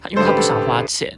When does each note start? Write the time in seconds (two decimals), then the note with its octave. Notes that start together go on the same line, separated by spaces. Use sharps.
0.16 A1 G2 D3 G3 A4 C5
0.27 G4 B4
0.37 A4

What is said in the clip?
他因为他不想花钱。